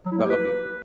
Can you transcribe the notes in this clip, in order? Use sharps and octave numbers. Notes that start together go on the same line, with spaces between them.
F#3
E4
A#3
G4
B4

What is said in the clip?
ברבים,